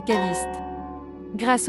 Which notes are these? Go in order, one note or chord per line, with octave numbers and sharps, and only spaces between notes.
F#4 C5 A#5